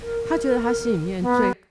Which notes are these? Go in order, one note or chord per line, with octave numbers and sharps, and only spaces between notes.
A#4
B3